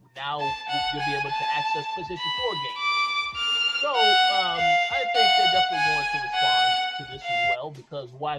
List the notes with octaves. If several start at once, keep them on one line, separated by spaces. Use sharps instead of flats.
A5
F#5
G#5
A5
B5
D6
F6
F#5
F5
F#5
G#5
F#5
F5